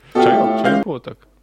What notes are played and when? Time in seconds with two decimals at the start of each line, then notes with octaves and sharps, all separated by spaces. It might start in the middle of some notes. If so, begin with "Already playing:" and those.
0.15 B2 F4 G4 A4
0.31 A2
0.46 A2
0.64 C#2 G#3 F5 G6